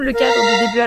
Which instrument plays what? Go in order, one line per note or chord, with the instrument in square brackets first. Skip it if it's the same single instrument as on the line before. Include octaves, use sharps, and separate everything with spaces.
[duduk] A#4 [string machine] F5 A#5 B6